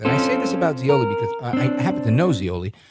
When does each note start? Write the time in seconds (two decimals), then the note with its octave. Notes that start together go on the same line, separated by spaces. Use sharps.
0.05 C4 C#4 F4 A4 C5
0.89 A#4
1.53 C4 D4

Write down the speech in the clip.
And I say this about Zeoli because I happen to know Zeoli,